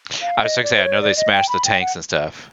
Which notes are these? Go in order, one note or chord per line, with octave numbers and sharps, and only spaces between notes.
F5
D#5
D5
C5
C#5
D5
D#5
G5
B5
G5
F#5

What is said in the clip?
I was going to say, I know they smashed the tanks and stuff.